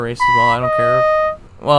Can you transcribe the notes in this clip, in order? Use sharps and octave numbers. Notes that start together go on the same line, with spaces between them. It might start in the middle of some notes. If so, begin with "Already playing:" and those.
B5
D#5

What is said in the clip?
races well. I don't care. Well,